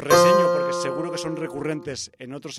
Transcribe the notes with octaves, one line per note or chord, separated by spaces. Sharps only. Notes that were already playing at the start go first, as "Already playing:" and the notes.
F3 C5